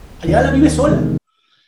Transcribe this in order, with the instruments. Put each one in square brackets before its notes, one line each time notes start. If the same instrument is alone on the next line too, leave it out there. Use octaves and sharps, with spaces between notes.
[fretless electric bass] D#2 D#3 F#3
E2 C3 D#3 G#3